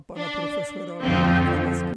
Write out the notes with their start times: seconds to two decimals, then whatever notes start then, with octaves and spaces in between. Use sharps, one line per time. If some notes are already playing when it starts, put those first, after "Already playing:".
0.19 D4
1.02 F2 D3 F3 C4